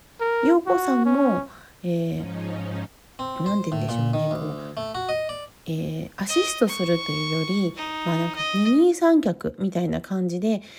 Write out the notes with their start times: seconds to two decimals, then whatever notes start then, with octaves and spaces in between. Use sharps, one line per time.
0.21 A#4
0.67 F#4
1.06 C#4
2.11 G#2 F3 C#4 D#4
3.19 C4
3.46 C5
3.72 A2
3.89 A#2
4.14 D#3
4.31 D2
4.77 A3
4.95 F#4
5.09 D#5
5.29 D5
6.29 D#5
6.69 C#6
7.77 D#4
8.37 D#5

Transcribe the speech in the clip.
陽子さんも何、えー、て言うんでしょうねこうえー、アシストするというより、まあなんか二人三脚みたいな感じで